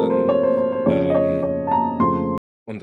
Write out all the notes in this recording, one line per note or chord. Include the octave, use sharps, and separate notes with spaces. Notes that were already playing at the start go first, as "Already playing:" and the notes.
Already playing: C3 F3 A3 A4 A#4
C5
C#5
C5
C5
C5
F2 C#3 F3 C#5
D#5
C#5
C#5
A5
A#5
F2 C#3 F3 A3 C6